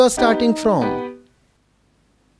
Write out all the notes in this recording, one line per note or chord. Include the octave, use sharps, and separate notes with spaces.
B3 D#4 G4 B4
B3 G4 B4